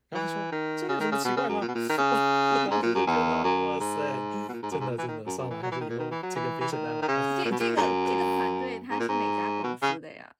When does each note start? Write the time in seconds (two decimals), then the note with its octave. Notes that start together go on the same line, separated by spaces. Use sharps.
0.15 E3
0.52 D#3
0.89 C#3
1.00 D#3
1.12 C#3
1.25 B2
1.37 C#3
1.49 F#2
1.61 A#2
1.68 B2
1.75 A#2
1.89 D#3
1.98 C#3
2.71 G#2
2.83 A#2
2.95 F#2
3.07 E2
3.44 F#2
3.80 G#2
4.49 B2
4.53 A#2
4.62 G#2
4.71 F#2
4.80 G#2
4.90 A#2
4.98 E3
5.08 D#3
5.26 F#2
5.38 F#2
5.50 E3
5.62 F#3
5.72 E3
5.80 D#3
5.89 A#2
5.99 D#3
6.11 E3
6.23 F#3
6.36 E3
6.61 E3
6.72 D#3
7.02 D#3
7.08 C#3
7.45 A#2
7.51 B2
7.60 A#2
7.77 G#2
7.81 F#2
8.90 G#2
9.00 A#2
9.09 G#2
9.64 B2
9.82 C#3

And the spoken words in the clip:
然后他说这有什么奇怪吗？我 我当时就觉得哇塞，真的真的算了，还是以后这个别写代码了。这这个这个团队他是哪家公司的呀？